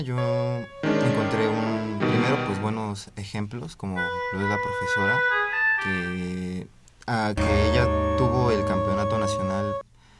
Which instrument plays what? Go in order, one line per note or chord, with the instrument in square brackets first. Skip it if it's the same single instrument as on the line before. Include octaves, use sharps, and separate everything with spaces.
[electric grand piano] C#5
D#3 G#3 C#4 D4
E4
B2 D#3 G3
[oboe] B4
B4
G#4
A5
G4
[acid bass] D#2 [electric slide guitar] G#2 A#3 D4 [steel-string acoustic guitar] D#4 [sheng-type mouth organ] C#5